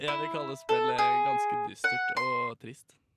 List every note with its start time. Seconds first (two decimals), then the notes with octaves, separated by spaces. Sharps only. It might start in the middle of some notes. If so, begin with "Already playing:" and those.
0.08 E4
0.69 A4
0.98 G#4
1.84 F#5
2.17 C6